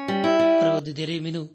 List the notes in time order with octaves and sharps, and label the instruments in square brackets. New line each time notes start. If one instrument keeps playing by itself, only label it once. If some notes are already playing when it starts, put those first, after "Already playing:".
Already playing: [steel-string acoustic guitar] C#4
G3
E4
G3